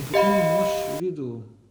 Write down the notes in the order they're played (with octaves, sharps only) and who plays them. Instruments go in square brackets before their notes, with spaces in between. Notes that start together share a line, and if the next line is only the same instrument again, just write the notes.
[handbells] G4 D#5 F5 B5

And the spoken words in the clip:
In potem je mož videl